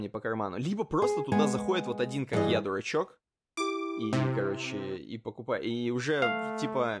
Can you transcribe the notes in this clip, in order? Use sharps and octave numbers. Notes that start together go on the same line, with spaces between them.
G#4
G#3 B3 G#5
G2 E3 G#4 D5 D#5
E4 G4 D6
C3
A3 F5